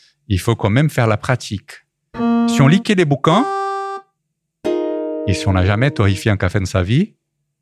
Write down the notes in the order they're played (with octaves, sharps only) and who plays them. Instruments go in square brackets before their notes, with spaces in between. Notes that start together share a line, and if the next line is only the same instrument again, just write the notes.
[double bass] A#3
[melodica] G4
[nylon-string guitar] D#4 F4 G#4 A#4 D#5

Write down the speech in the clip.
il faut quand même faire la pratique. Si on lit que des bouquins, et si on n'a jamais torréfié un café dans sa vie,